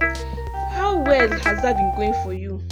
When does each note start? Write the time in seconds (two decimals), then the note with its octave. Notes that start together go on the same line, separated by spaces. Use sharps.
0.01 E4 A#4
0.19 A#4
0.37 A#4
0.54 G4
0.71 G4
0.89 G4
1.06 E4 F4
1.20 E4
1.23 C5
1.32 E4
1.40 C5
1.46 E4
1.58 G5
1.76 G5
1.93 G5
2.11 A#4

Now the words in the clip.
how well has that been going for you?